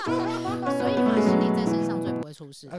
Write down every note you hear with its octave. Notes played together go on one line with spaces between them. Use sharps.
B2 E4
B2
C#4
B3
B2 C#4
B3
A3
G#3
B2 F#3
B2 E3
B2